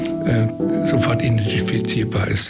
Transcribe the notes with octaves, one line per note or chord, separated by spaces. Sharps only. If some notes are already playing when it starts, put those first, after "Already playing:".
Already playing: G2 E3 B3 E4
G2 E3 B3 E4
A2 F#3 B3